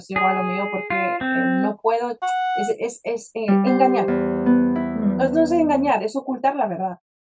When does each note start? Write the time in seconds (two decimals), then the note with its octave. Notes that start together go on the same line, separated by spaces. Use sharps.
0.16 G#4
0.90 F4
1.21 C4
2.23 F#5
3.48 G3
3.67 C5
4.08 E2
4.46 B3
4.76 E4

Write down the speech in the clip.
sigo a lo mío porque eh, no puedo, es, es, es engañar. Mm. No, es engañar, es ocultar la verdad.